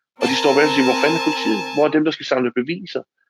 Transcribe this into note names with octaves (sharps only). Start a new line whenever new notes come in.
C4 A#4 G#5 A5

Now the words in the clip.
og de står bag og siger, hvor fanden er politiet? Hvor er dem, der skal samle beviser?